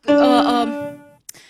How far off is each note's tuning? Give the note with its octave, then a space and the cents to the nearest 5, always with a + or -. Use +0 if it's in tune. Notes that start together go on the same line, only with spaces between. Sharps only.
D4 -25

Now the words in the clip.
Uh, uh,